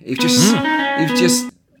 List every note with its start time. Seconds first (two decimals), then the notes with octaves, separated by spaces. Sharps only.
0.19 B3
0.50 C#4
0.64 D#4
0.79 C#4
1.09 B3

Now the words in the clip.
He was just he was just